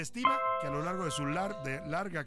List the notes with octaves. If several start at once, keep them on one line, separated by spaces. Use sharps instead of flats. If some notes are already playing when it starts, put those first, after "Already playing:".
C5 E5 C6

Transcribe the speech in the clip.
estima que a lo largo de su larga